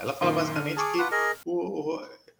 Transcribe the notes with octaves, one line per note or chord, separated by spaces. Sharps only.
F#2 A#2 D#3 C6
D3 F6 D#7
G#4 A5 C#6 D6
F4 B4 F#5
G#4 A#4 D#5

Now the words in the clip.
Ela fala basicamente que o, o,